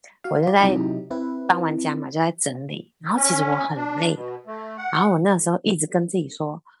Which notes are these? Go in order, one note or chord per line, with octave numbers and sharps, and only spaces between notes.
F#4 F5
F4 D5
C3 F#3 D#4 E4 G4
C4 E4 B4
C#4
D4
B2
A3
F#5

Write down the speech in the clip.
我就在搬完家嘛，就在整理，然后其实我很累了，然后我那时候一直跟自己说，